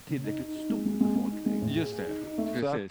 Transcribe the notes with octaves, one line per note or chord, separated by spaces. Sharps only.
C#3
D#4
D#4
D#4
G#3
G#3
G#3
G#3
D#4
G#3
A2
G#4
G#4
D#4
D#4
A3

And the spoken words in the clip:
tillräckligt stor befolkning. Just det. Precis.